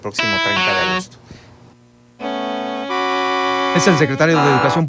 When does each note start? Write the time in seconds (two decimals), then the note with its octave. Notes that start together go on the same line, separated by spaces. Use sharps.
0.19 E4
0.56 F#3
2.20 A3 B3 C#4
2.90 F#4 B5 D6
4.34 G2 D3 E3 B3 E6 F6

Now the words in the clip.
próximo 30 de agosto. Es el secretario de Educación